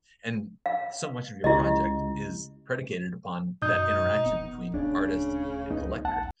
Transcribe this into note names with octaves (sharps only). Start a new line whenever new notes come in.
F5
C#2 E4 G4 D#5
F#2 B2 D#4 D#6 G6
D#1 B3
D#1 D2 C#3 D4
C#2 B3 D#4
A1 F#5 A5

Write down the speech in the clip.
And so much of your project is predicated upon that interaction between artist and collector.